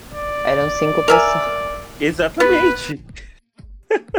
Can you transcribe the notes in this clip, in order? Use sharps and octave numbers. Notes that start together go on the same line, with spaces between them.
D5
A#4 E5 G#5
B3 B4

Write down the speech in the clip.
Eram cinco pessoas. Exatamente.